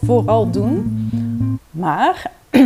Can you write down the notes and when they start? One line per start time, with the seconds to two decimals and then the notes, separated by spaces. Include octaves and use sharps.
0.03 A2 D4
0.30 A2
0.44 A#3
0.54 A2 C4
0.64 A#3
0.77 G3
0.85 A2 A3
1.12 A2 A#3
1.40 A2 C4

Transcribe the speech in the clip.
vooral doen. Maar